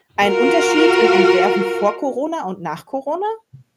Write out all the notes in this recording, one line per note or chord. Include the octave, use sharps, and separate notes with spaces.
F4 F#4 A#4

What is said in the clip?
einen Unterschied im Entwerfen vor Corona und nach Corona?